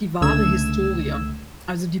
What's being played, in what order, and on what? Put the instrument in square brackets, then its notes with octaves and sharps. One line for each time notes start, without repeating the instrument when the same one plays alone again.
[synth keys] C#2 D3 A3 E6 G#6 E7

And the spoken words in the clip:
die wahre Historie. Also die